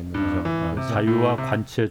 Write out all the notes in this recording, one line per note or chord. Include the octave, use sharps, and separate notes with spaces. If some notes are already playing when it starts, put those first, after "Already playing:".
G2
E3
C3
A2
C3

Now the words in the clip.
있는 거죠. 어, 어, 그래서 자유와 관치의